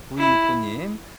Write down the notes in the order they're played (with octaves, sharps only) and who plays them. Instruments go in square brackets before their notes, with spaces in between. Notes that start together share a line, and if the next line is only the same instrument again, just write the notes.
[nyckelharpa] E4